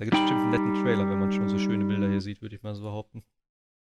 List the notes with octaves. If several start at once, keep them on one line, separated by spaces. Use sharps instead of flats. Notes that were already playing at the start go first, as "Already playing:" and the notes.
G3 D#4 G5 B5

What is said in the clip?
Da gibt es bestimmt einen netten Trailer, wenn man schon so schöne Bilder hier sieht, würde ich mal so behaupten.